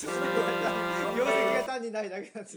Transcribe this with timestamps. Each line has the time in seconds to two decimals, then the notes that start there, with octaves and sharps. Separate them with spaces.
0.08 F3 G3
1.26 G3 A3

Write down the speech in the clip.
僕なんかだっていや多分何業でもいいけど績が単にないだけなんです。